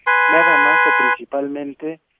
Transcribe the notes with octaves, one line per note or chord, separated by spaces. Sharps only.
B4 G#5 C6